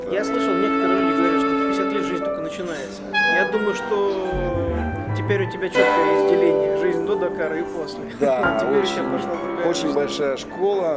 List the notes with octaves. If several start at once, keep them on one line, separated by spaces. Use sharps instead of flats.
C#4 A4
G#5
A#4
F#1
F#2
D#2
G2
G#2
A#2
G2 D4 B4
C#2 F6